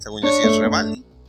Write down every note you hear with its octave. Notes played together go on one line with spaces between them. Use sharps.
D4 C#5
A3
A3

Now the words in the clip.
Según yo sí es Revali.